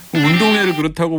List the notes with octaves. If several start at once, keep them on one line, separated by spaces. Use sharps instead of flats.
D4
C4
G4